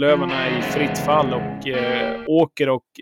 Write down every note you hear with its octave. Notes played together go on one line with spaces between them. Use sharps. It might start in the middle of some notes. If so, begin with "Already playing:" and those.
F3
E4 F4 A4 C5 D#5
D#3 F#3 G#3 D#4
E2 G#2 C#3 B3 C4
A#3 G4